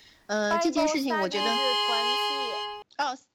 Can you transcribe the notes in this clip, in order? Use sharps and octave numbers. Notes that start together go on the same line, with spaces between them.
G#4 C6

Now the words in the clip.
呃，这件事情我觉得是团契哦。